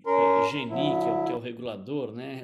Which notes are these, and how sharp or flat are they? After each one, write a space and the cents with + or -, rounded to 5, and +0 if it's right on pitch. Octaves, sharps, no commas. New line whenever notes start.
C#4 +20 A#4 +0 C6 -30
D3 +0 F#3 -35 E4 -5